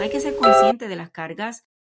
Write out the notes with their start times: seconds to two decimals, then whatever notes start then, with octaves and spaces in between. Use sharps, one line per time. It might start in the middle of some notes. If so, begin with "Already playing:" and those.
Already playing: G#4 C#5
0.43 G4 C5 E5 G5 E6